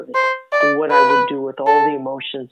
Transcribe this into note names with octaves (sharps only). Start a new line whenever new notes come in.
C5
D5
B4
A4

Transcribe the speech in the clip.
of is what I would do with all the emotions